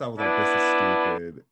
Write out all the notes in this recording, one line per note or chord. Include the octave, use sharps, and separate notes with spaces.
B3 D4 E4